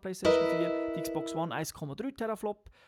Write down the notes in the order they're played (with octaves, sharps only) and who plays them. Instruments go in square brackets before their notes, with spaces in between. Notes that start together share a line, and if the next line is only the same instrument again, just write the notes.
[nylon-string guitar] E4 A#4 B4 D#5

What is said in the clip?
PlayStation 4. Die Xbox One 1,3 Teraflop.